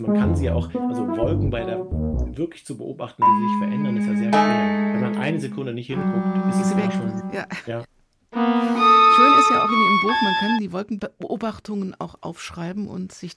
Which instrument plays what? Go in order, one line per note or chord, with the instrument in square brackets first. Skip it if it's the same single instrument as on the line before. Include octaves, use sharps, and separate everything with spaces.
[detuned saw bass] G#3
F2
E2
B3
E4
G1
F#3
D#2
B1
[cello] G#3 [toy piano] B5
[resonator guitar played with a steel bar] A3 D#4 [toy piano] G#5
[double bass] F#3 G3
[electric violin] A#3 B3
A4 D#6
C#6
A5 G#6